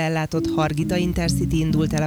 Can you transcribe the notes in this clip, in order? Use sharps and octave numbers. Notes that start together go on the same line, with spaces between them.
G#1
G#2 F#3 C#4 E4
A1
G#2 D#3 G#3 D#4
C2
C3 F#3 C#4
A1
G#2 F#3 A3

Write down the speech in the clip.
ellátott Hargita Intercity indult el a